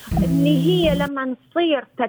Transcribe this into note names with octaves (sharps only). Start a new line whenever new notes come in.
E3
F3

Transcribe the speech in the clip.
اللي هي لما تصير